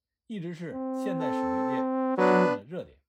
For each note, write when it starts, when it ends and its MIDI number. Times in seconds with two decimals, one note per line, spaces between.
0.73 2.15 60
1.20 1.79 69
2.18 2.44 54
2.18 2.53 59
2.18 2.53 62
2.18 2.53 71